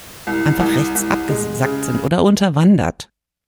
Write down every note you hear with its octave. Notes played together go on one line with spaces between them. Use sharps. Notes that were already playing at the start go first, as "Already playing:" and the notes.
C2
C2
C2
G#3
C#3